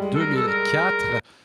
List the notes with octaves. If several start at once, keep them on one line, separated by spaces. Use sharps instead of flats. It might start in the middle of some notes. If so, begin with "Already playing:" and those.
Already playing: G3 G#3
A4
A#4
A4
A#4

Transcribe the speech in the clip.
2004.